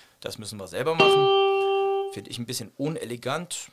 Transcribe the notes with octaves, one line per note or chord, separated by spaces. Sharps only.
G4